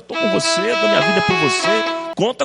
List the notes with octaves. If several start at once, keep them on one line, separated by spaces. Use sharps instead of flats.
E4
E4
E4
G#4
F#4
E4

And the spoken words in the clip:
estou com você, eu dou minha vida por você. Conta